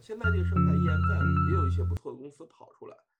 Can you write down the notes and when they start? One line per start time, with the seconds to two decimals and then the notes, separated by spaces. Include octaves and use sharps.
0.24 F2 F6
0.56 C#3 F3 E6
0.88 F2 F6
1.04 E6
1.21 C#3 F3 F6
1.37 E6
1.52 F2